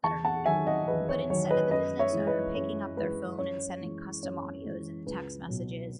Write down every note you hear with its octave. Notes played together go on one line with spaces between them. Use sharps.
E2 A5 C#6
F#5 A5
D#3 F#3 E5 G#5
D#5 F#5
E2 B4 D#5
C#5
D#3 F#3 C#5
B4 D#5
F#2 B4 D#5
C#5 E5
E3 G#3
B4 D#5
F#2 C#5
E3 G#3 B4
F#2 C#5
E3 G#3
F#2 C#5
E3 G#3
C#2 B4
B2 F#3